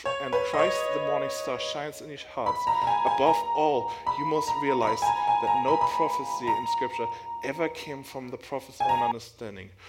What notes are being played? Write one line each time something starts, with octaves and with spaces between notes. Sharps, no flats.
C#5
B4
D#5
C#5
B5
A#5
A#5
G#5
G#5
A#5
B5
A#5
A#5
B5
G#5
A#5
G#5
A#5
B5
B5
A#5
G#5
A#5